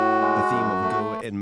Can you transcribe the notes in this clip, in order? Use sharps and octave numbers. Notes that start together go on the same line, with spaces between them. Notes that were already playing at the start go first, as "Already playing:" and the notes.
Already playing: A2 F#4
G#3
F#2
A3